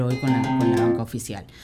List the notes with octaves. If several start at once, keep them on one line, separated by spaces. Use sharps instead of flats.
G#4
C3
C3
F3
F2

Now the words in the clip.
hoy con la, con la banca oficial.